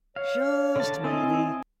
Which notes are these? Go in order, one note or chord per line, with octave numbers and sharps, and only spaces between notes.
C#5 F5
D3 A5
C4 E4 D#5 G#5